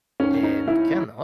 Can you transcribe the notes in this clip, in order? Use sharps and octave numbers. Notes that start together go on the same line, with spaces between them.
D#2 D#3 C#4
D#4
E4